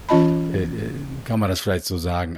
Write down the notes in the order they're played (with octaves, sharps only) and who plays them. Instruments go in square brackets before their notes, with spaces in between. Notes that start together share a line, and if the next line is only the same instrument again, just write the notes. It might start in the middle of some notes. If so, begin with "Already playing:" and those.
[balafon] E3 C#4 F4 D#5 A5 B5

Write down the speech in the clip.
äh, äh kann man das vielleicht so sagen.